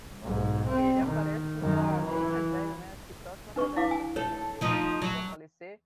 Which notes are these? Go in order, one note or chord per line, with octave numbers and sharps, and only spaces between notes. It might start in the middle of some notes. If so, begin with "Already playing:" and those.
B1 G#2
C4
D#3
F#2 D#3
E3
D4 B4 C#6
E4 F5 D6
G#5
A4 C#5
F3 D#4
F#3